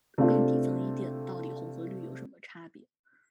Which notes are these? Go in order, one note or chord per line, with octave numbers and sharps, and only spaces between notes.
C3 A3 D4 F4 A4